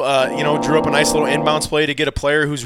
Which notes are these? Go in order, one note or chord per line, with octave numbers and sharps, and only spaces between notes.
A#2 E3 F3 A#3 C4 D4